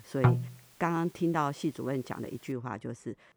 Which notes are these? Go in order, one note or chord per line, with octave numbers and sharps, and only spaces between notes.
B2 E3 F3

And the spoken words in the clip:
所以刚刚听到系主任讲的一句话就是。